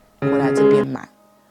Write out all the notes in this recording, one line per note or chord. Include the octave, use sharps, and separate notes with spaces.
C#3
C#3
G#3